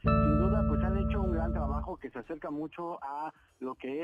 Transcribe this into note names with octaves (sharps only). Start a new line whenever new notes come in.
A1 D2 A3 D5 E6